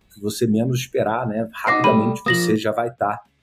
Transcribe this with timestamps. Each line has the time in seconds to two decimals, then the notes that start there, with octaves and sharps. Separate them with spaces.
1.67 D#4 F#4 C5 D6 A#6 C7
1.84 G3 A3 G4 B5 D#7
2.26 F3 A#3 D#6 A#6 F#7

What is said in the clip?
você menos esperar, né, rapidamente você já vai estar tá,